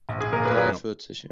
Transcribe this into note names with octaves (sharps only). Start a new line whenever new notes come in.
A#1
G#4
A#2 A#4
G#4 B4
F#3 G#4 B4